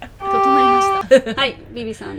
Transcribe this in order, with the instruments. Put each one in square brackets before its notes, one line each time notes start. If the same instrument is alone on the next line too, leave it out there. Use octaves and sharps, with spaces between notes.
[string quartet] G4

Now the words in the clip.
整いました。はいビビさん。